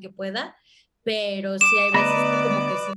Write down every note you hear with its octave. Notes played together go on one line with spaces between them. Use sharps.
D6 E7
D2 B3 B4 D5 D#5 A#5 B5